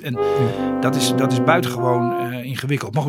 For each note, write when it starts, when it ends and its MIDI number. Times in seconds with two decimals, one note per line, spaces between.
0.15 0.77 31
0.15 1.62 43
0.15 0.46 68
0.52 1.72 60
0.91 1.78 47
1.77 2.25 65